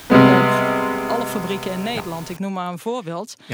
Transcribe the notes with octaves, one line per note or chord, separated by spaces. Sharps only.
C3 G3 G#3 B3